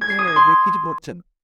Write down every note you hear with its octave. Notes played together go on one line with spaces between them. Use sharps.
G#6
C7
D#6
G#6
C6